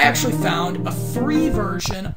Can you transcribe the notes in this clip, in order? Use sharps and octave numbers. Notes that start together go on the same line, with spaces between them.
A#2 A#3 A#4
D#3 D#4
A#2 D4
D#3 D#4
F3 G3 G4
F3
A#2
A#2
F3 A#3 A#4
F3 C4 C5
A#2 F3 F4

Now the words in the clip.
actually found a free version